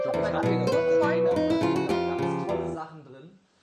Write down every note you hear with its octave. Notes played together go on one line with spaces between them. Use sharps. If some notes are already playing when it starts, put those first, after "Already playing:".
Already playing: C5 D5
E2
B2 F#3
C5
E2 B4 C#5
B2 F#3
F2
D#4
E4
C#3 F3 F4
F#4
F2 F4 G4
C#3 F3
E2